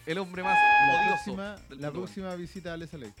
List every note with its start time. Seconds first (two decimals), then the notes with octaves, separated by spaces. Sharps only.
0.47 G#5